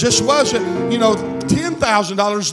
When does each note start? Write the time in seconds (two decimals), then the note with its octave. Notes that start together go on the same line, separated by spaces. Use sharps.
0.10 A2 A#4
0.26 A2
0.43 F#3 A4
0.53 F#4
0.59 F#3
0.65 F4
0.75 C3 A#3
0.92 C3
1.08 C2 A3
1.24 C3
1.41 C#3